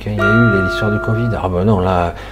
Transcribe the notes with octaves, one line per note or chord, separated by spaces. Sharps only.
F4 E5 D6 F6